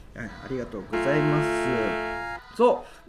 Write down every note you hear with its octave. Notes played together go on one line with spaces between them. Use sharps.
A3 F4 F5 G#5 A#5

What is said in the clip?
ありがとうございます。そう。